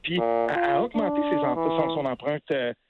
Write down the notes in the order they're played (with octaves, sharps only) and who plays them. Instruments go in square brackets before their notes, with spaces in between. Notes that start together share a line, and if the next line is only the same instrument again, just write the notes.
[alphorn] A#2
F4
D4
E3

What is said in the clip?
puis à, augmenter ses son, son empreinte, euh,